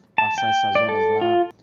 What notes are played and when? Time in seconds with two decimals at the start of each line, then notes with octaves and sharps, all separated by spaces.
0.18 A5
0.38 G5
0.75 D5
0.89 A4
1.21 F4